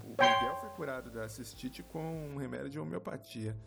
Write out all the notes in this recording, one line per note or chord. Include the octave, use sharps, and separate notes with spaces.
C#5 G5 C6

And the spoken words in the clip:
O Miguel foi curado da cistite com um remédio de homeopatia.